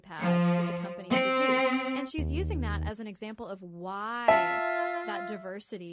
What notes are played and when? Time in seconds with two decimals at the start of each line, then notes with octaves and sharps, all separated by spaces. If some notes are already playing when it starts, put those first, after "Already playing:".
0.19 F3
1.10 C4
2.18 D#2
4.28 F4 E5 A5